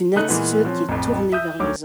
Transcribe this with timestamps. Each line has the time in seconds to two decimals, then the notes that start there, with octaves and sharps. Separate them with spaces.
0.16 C#3 A3 D#4 D#6 F#6
0.28 A#2 E3 G#3 B3
0.65 F3 C4 C#4
0.89 A1 F2
1.32 E5 D#6 G6
1.60 D2 F#3 C#5 D6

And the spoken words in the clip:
une attitude qui est tournée vers les